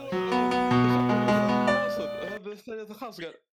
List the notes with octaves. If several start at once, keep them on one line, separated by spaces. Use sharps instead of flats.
F#3
B3
B3
B2
B3
G#3
G#3
B3
D5